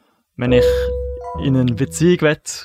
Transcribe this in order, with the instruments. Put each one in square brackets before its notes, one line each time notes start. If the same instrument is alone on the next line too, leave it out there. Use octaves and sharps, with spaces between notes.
[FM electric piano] C2 F2 [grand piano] B4
[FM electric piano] F5 B5
E2 E3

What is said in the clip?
wenn ich in eine Beziehung will,